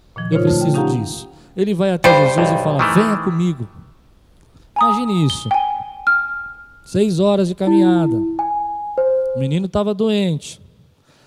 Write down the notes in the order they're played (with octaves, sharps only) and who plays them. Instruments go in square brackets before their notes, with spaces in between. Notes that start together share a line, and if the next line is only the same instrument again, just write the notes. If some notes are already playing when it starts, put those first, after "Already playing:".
[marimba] A#2 D#3 F3
D#4 F4 A#4 C5 C#5
D3 A3
G5
C#4 D#4 G4 F5 F#5 A#5
[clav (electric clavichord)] G2 [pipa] G3 C5
[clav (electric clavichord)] B1 G2
D#3 E3 A3
[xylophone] G#5 A#5 D#6
G7
G5 G#5
F6
[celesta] E4
G#5
C5